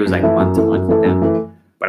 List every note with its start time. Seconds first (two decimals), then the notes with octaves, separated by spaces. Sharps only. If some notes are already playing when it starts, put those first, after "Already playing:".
0.06 F#2
0.23 E3 A3 E4 A4
0.39 F#2
0.56 E3 A3 E4 A4
0.72 F#2
0.89 E3 A3 E4 A4
1.05 F#2
1.22 E3 A3